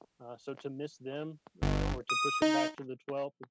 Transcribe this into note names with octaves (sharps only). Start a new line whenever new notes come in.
G1
D#6
D#4